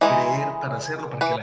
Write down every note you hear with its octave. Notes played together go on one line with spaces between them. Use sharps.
E3 G#3 D#4 E4
E3 B4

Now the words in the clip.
creer para hacerlo, para que la